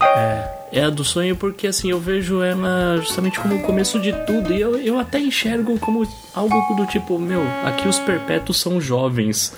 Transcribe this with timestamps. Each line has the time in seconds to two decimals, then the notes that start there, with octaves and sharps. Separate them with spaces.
0.01 C#5 D#5 G5 D#6
2.97 A4
3.10 F#4
3.24 A5
3.37 A#2
3.51 D4
3.64 D#4
3.79 B3
3.94 D5
4.13 D#4
4.28 D#4
4.45 D#4
5.83 A5
6.51 F#5 G#5 C#6
7.30 C#4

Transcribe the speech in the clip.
É. É a do sonho porque, assim, eu vejo ela justamente como o começo de tudo. E eu, eu até enxergo como algo do tipo, meu, aqui os perpétuos são jovens.